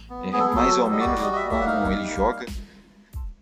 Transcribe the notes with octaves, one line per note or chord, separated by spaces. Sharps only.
B3
B3 G#4
A4
G#4
F#3 A4
G3
D#5
F#4 D5
G3 D#5
D#5
E5
A#3
E5
F#5
D#4 F5
G3
A#3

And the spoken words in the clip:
é, mais ou menos como ele joga.